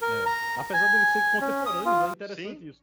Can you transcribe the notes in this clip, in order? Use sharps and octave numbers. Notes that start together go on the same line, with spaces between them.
A#4
A#5
G#5
C#4
D#6
F4